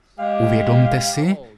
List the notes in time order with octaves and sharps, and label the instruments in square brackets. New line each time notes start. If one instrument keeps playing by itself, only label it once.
[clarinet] G#3 [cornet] G4 [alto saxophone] F5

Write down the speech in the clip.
uvědomte si,